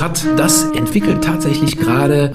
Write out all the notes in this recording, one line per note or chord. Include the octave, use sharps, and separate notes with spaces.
D#4
D#4
E4
F4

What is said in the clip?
hat, das entwickelt tatsächlich gerade